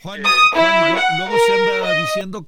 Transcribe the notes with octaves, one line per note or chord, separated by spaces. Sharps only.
D#6
E4
F#5
A#4
D#5